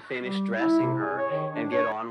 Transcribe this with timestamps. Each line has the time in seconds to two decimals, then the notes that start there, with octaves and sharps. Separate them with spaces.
0.20 G3
0.56 E4
0.80 C3
0.98 G#4
1.17 C#5
1.31 D#3
1.51 D4
1.72 C#5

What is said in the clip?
finish dressing her and get on